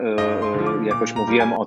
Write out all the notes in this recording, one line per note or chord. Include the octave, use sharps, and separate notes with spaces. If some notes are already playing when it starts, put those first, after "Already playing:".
G2 D#5
C6
D3 F3
D6
A#2 D6
A#5
G3 A#3
G#5